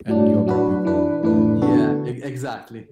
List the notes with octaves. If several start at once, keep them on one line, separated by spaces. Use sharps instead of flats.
A2 F#3 D4
F#3 D4 F#4 B4
E3 D4 B4
A2 E3 D4 B4
D3 B3 F#4 A4